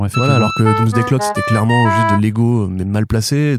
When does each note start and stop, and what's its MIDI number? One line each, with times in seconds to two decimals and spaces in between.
0.14 0.60 88
0.65 0.83 69
0.92 1.09 59
1.18 1.31 56
1.35 1.59 74
1.69 1.84 82
1.85 2.15 64